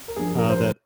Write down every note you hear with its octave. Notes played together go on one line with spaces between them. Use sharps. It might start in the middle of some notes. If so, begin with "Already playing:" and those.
A#4
G2 F3 G#4
A#4
C5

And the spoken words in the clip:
uh, that